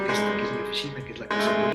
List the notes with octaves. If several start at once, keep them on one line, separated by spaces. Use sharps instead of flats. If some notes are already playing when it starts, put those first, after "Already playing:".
Already playing: F#3 G3
G#3
G#3
A3
G#3